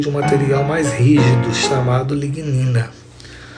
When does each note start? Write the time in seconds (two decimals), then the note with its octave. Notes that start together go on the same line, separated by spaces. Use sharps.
0.22 D#2 D#3 G#3 F#5
0.54 F5
0.85 C#5
1.16 F#2 F3 A#3 A#4
1.63 G#4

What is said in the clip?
de um material mais rígido chamado lignina.